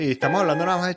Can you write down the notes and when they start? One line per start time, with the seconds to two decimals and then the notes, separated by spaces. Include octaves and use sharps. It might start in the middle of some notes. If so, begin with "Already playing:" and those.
0.22 D#4 B4 C#5 G5 G#5